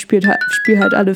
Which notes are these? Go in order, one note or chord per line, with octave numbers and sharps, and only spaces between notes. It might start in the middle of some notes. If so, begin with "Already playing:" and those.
A6
F#6
G#6
B6
F6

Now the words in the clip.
spiele spiel halt alle